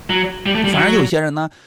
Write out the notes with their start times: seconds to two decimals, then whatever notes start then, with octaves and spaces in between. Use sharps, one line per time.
0.10 F#3
0.46 G3
0.55 A3
0.64 G3
0.73 F#3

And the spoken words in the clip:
反而有些人呢